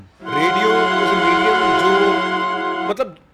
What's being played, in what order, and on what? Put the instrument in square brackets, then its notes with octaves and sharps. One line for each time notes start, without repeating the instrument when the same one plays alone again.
[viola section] F#3 E4 G#4 F5 F#5 C6